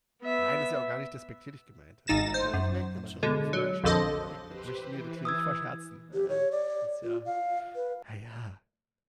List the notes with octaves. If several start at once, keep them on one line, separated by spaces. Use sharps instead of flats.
B3 E5
G#1 G#2 D#4 A6 A#6 E7
C5
F#2
B2 D3 G#3
F#3
A#1 F2 D3 A4 C5 D#5
G4 B4 C5
E3
D#6 E6 G#6
G4
C#5
D5
F4
F5
B4